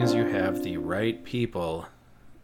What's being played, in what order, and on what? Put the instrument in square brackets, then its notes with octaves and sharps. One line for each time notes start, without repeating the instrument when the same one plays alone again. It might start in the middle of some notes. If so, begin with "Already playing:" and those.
[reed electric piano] C4 D4 F4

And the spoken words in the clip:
as you have the right people,